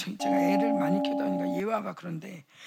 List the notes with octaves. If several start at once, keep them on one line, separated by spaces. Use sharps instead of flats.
C#4 D5 F5 G5 G#5